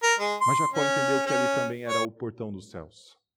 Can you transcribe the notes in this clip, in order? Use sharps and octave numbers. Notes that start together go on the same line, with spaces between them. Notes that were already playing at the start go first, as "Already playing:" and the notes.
A#4
G#3
C6
C#4
C#4
C#5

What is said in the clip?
Mas Jacó entendeu que ali também era o portão dos céus,